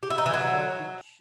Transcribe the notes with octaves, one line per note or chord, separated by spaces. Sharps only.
G4
E4
D#4
E3
F#3